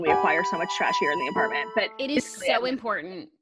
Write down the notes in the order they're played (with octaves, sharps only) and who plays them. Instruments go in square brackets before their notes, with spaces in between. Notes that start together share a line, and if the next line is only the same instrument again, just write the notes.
[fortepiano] G4 F#5 G#5 [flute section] B5
[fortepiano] A3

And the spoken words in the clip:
We acquire so much trash here in the apartment. But It is so important.